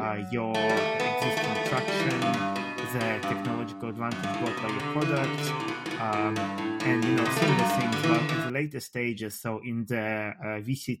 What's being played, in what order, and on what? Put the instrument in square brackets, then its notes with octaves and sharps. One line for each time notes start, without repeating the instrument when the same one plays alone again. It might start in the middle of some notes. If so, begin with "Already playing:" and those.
Already playing: [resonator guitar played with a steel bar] F#3
A3
G3
A3
B3
A3
A3
B3
A3
G3
A3
G3
E3
F#2
G2
G2
B2
B2
B2
G2
G2
F#2
G2
A2
B2
C3
C3
D3
E3
C3
D3
D3
C3
A2
B2
A2
B2
A2
G2
A2
A2
A2
B2
C3
A3
G3
F#3
G2
G2
B2
D3
E3
D3
E3